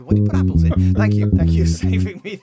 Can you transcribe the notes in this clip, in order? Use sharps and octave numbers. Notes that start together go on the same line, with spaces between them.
G#2
F#2
E2
F#2
G#2
F#2
E2
F#2